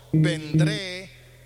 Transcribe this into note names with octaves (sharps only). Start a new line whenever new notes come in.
D#3
D#3